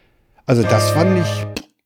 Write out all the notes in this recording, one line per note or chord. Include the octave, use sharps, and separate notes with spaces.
G#2 F3 C5 D5 D#5 D6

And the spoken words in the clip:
Also das fand ich